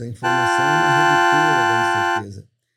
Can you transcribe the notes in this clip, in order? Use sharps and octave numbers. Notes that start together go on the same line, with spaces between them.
F4 G5 A5 F#6